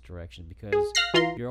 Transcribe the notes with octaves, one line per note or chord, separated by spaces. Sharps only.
G#4
F5 F6 F#6 A#6 C7
E3 F4 A#5 C6